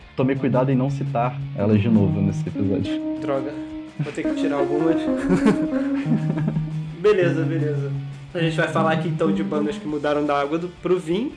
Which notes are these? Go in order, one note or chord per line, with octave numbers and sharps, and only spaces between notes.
C#3
C3
C#3
A#3
G#3
G3
F3
D#3
C#4
D#4
D#4
C#4
F4
F4
D#4
C4
C#4
C#4
D#4
C4
C#4
D#3
C#3
D#3
C#3
G3
F3
D#3
G3
G#3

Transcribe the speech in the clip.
Tomei cuidado em não citar elas de novo nesse episódio. Droga. Vou ter que tirar algumas. beleza, beleza. A gente vai falar aqui então de bandas que mudaram da água do, pro vinho,